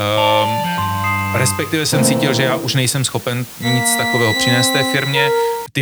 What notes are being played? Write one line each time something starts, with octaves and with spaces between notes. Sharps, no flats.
D5 A5 F7
F3 G6 F#7
G2 C6
D#6 C7 E7
C3 D#3 E3 G3 A3 A#3
A#3 B6
C4
A#4